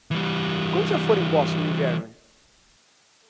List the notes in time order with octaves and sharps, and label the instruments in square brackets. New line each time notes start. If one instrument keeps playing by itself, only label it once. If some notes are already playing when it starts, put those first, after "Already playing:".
[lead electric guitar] E3 G3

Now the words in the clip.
Quando já foram em Boston no inverno?